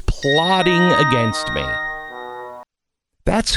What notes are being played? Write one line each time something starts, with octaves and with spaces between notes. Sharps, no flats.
A#6
D#4
D#3
B2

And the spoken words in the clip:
plotting against me. That's